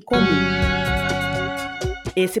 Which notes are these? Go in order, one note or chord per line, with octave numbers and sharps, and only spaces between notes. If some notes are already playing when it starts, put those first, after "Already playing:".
G1 F#3 G3 C#4 F#5